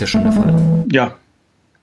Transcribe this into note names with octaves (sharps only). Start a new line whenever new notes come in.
A3
A3
G#3
E3